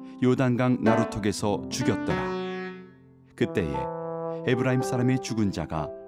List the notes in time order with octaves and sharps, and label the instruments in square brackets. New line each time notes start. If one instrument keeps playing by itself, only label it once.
[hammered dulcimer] D3 A4 C#5 [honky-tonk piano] A3
[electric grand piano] D4
F#3
[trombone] E3
G4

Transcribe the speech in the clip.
요단강 나루턱에서 죽였더라. 그때에 에브라임 사람의 죽은 자가